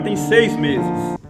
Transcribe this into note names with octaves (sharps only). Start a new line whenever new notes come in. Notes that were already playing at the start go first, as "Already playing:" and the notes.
Already playing: D3 A#3 D#4
D3
A#3
F3